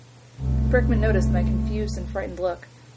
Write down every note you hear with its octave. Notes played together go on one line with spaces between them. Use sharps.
C2 A3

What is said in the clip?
Berkman noticed my confused and frightened look.